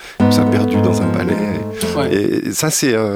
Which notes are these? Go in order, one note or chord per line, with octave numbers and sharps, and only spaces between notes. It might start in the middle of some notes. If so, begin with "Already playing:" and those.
G#2 B3
A3
G#2
F3
G#2
A3
F2 A3